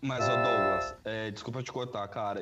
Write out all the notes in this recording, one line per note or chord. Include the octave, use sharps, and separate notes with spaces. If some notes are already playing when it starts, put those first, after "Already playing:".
G3 F4 C5 E5 A5 E6